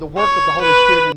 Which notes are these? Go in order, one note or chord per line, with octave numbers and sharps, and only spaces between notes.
C#5
B4